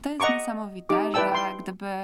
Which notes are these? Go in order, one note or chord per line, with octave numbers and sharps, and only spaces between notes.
D#5 F#5 A#5 C#6 D6
D#4 G4 D6
E4 B4 D5 G5 A5 E6
G5 C6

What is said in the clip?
To jest niesamowite, że gdyby